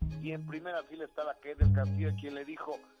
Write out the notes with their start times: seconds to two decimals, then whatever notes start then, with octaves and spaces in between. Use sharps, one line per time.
0.02 D#3
1.61 G2